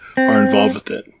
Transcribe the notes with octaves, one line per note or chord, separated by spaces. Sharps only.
C4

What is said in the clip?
are involved with it.